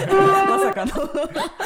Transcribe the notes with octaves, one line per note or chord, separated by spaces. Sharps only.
G4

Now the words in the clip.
まさかの。